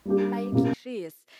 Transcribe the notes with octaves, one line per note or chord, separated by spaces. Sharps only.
G3 A#3 D4 G4
B2 A#3 C#4 E4 G4